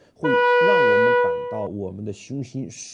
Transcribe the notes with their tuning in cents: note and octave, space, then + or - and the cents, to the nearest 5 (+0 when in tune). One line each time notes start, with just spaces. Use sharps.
B4 -20